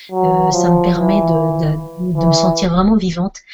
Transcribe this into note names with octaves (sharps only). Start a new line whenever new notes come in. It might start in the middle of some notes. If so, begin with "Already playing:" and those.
F#3
F3
E3
E3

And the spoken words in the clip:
Euh, ça me permet de, de, me sentir vraiment vivante.